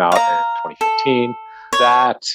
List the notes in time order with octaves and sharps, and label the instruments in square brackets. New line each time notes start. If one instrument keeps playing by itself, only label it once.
[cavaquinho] F5 A#5
A4
C#5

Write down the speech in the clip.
out in 2015. That